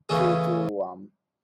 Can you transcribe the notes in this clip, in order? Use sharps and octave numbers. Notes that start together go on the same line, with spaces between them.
C#3 E3 A3 G#4